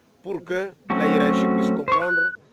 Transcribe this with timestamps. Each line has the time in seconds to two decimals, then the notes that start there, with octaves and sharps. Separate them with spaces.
0.90 F#3 A3 C4 C#4 F#4
1.88 C5 C#6
2.02 F#6